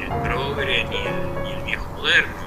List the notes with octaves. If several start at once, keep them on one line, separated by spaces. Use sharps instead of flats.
F1 D#2 C#3 F3 A#3 F5
C#5
B4
F2 C#3 F3 C#5
C#5